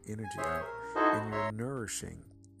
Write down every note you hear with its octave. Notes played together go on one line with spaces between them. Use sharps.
G#5
G#4 C5 C#5 E5 C6
A#4
D#4 E4 F#4 A4 C5 D#5
F#4
C#5 E5 A#5 C6